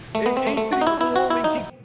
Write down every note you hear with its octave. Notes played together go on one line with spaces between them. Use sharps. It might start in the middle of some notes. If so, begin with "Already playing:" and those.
A3
B3
C4
A3
A3
F#4
D#4
E4
E4
F#4
E4
D#4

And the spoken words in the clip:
entre um homem que